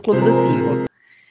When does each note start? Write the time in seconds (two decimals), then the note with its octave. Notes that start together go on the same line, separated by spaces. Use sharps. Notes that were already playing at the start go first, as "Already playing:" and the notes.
0.12 C3 F3 G#3 C5
0.21 A#4
0.30 G#4
0.38 A#4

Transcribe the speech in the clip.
Clube dos Cinco. Uhum.